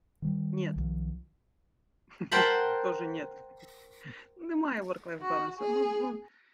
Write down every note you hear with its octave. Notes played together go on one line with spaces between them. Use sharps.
D#3 G3
B1 D#3 F3
A#4 C5 F#5 G5 A5 B5
F#4
G#4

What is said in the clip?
Нет. Тоже нет. Немає work-life balance. Ми, ну,